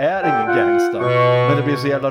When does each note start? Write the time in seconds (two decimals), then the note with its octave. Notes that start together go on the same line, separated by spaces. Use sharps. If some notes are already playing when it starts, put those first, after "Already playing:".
0.22 A#2 D3 F4 G4 A4 G5
0.47 F4 F#5
1.00 B2 C#6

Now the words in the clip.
är ingen gangsta, men det blir så jävla